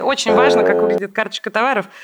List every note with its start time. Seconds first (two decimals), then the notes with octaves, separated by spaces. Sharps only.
0.28 F2
0.63 F#2
0.71 F2